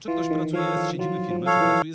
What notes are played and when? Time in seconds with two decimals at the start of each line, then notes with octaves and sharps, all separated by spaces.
0.07 E3 F4
0.31 D#3
0.53 F3 A4 C#5 F5
0.76 F3
0.99 F#3 F4
1.30 F3
1.46 A4 C#5 F5
1.61 E3